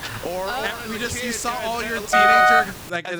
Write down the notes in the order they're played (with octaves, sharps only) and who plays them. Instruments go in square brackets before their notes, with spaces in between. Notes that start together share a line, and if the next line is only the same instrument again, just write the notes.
[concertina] D#5 F#5